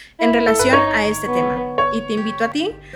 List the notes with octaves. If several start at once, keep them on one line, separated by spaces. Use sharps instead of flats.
E4
A4
B4
D#4 C#5
B3
C#5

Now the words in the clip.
en relación a este tema y te invito a ti,